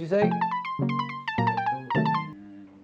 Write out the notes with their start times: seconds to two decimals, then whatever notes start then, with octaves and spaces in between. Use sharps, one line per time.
0.22 C3 F3 A3 G5
0.31 G#5
0.41 A5
0.51 B5
0.65 C6
0.79 C#3 F#3 A#3
0.89 C6
0.99 B5
1.09 C6
1.28 A5
1.38 A#2 F#3 A#3 A#5
1.47 A5
1.57 G5
1.66 G#5
1.90 A#5
1.95 C3 D#3 F#3 A3 A5
2.05 A5
2.14 C6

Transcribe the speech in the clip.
you say? Seichel and